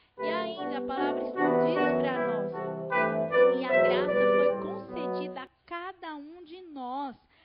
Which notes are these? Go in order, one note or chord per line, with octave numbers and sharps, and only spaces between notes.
F#2 D3 A3 G4 B4
C3 G3 B3 D4 F#4
B2 A3 C4 D4 F#4
C3 E3 B3 D4 F#4
F#2 E3 B3 D4 F#4
C3 E3 G3 B3 E4 G4
C3 E3 G3 C4 F#4 A4
G2 E3 A3 C4 G4 B4
F#2 F#3 C4 B4 D5
E2 B2 F#3 C5 E5
E2 B2 G3 C4 B4 D5
A2 G3 C4
B2 F#3 B3